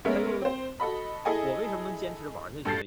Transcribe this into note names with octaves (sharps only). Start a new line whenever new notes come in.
G#3 B3 C#4 A#4 E5
C4 C5
F#4 A4 D#5 B5
E4 G#4 A4 D#5 G#5
G2 A4 A5 G6 A6 C7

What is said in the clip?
它又我为什么能坚持玩下去呢？